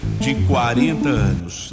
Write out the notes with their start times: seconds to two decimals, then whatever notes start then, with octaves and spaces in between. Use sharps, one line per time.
0.03 G#1
0.20 A3
0.37 F#2
0.52 F3
0.63 A#2
0.75 B3
0.88 A3
1.01 D4
1.17 C2